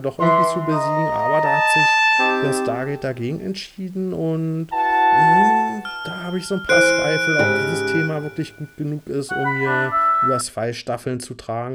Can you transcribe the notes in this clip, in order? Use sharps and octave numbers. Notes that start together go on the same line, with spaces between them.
E3 C6
D#5 A#5
A5
C4 D#4 G4
E4 F#4 B4 F#5 A5
F6
E3 C5 F#6 D7
G#2 C#3 G4
F#5
B5
D4
E5